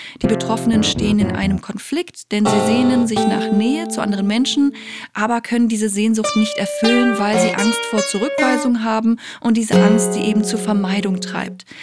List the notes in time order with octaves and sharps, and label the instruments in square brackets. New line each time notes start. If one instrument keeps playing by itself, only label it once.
[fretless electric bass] C3 F3
F2 G#2 D3
A#1 E2 B2
F#2 A2 F3 F#3
E2
[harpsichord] G#2 C3 A3
[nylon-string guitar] A3 [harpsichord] G4
[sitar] D5
G4
F3
A#4
C#5
D4
[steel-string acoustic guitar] F#3 G#4 C5 E5 F#5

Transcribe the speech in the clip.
Die Betroffenen stehen in einem Konflikt, denn sie sehnen sich nach Nähe zu anderen Menschen, aber können diese Sehnsucht nicht erfüllen, weil sie Angst vor Zurückweisung haben und diese Angst sie eben zur Vermeidung treibt.